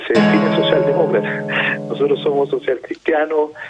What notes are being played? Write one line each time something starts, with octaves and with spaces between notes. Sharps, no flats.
D3 E3 G#3 C#5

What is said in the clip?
se definen socialdemócratas. Nosotros somos social cristianos,